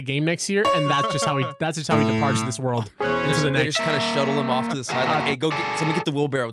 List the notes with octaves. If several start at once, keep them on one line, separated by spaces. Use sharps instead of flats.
C#5
A2
E2 B2 C#4 G#4 C5 C#5 C#6 F#6
A#3 E5
A3 A#3 F#4 G#4
G#4 A4 D5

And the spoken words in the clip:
game next year, and that's just how he that's just how he departs this world into Just- the next. they just kind of shuttle him off to the side, like, Uh, "Hey, go get somebody get the wheelbarrow.